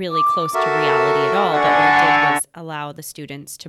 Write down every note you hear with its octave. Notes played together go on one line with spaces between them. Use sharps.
D6
F#4 A4 A#4 E5
D3 F#5 G#5 C#6